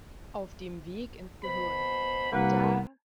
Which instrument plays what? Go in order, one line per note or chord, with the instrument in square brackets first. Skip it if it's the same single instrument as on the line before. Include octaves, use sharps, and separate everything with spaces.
[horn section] B2 C5 B5
[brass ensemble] C2 F#5 [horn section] A#3 B4